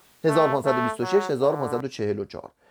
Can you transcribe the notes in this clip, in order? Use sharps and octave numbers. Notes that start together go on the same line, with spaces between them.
A3
A3
F#3
D3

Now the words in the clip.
1526 1544